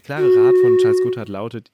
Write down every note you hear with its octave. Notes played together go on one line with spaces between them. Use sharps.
F#4